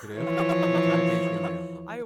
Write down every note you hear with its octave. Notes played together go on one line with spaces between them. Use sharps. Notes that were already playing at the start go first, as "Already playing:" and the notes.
E3 F3 C#5